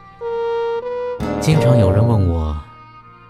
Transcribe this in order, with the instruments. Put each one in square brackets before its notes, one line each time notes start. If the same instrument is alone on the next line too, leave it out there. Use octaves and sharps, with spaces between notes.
[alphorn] A#4
B4
[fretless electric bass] D#1 A3 B3 [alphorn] G#2 [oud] F#3 D4
[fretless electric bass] A2 C3 F3 [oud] A#3 D4 A#4
[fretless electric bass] F#2 B2 D3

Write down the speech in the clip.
经常有人问我，